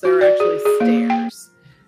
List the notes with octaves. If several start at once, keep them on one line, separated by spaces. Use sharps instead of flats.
F#4
D5
G#4
G#4
A#3
G5